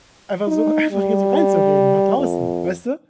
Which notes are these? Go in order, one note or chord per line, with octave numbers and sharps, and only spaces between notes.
D#4
G3
F2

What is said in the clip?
einfach so einfach hier so reinzureden nach draußen. Weißt du?